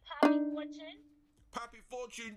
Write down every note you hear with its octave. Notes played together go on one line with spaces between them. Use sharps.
D4 D#4